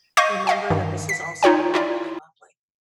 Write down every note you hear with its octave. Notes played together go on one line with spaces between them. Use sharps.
D#5 F5 C#6 G6 A#6 D#7
D#5 F5 G5
G2 D#3
B6
D#4 F4 C#5 G5
E4 F4 D5